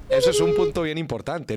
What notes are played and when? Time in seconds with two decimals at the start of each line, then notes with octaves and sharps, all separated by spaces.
0.10 C5
0.21 B4
0.33 G#4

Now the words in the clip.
Eso es un punto bien importante.